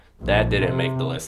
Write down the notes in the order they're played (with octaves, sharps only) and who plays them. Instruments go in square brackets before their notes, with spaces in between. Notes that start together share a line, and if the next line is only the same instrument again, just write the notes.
[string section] A#1
C3